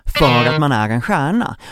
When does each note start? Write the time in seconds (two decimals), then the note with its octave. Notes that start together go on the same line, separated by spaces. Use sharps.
0.16 D4
0.22 C#4
0.27 D#3